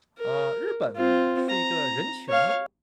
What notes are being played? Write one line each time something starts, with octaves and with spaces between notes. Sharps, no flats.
A#4
C4 F4
A#5
C#5 F5